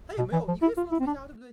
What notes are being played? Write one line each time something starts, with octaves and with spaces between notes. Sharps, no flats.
B2
E3
F3
E4
F4
E4
C4
D4